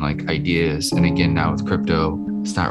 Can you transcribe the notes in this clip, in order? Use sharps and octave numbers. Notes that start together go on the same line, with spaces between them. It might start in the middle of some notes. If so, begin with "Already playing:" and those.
Already playing: D3
F#3
D3
C#4
C#3 F3 C#4
G#2
G#3
G#3
D4
G#3